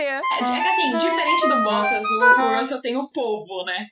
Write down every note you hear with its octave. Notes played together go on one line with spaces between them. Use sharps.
C6
B3
A5
E4
B5
C6
D#5
G#3
G5
D#6
B4
C4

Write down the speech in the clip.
É, é que assim, diferente do Bottas, o, o Russell tem o povo, né?